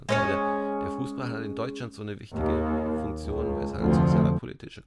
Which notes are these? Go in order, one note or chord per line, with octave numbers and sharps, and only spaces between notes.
G#3 C#4 C#5
D#2
C#2
F1 D2 F3